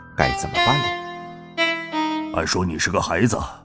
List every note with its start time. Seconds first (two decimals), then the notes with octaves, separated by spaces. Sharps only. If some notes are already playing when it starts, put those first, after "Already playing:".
0.20 G4
0.54 F4
1.58 E4
1.92 D#4